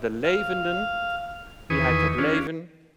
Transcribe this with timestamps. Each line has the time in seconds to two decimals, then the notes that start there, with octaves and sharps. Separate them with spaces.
0.24 F5
1.70 E2 D#3 B4 G#5 C#6 D#6
2.18 C#4 D4 F4 G#4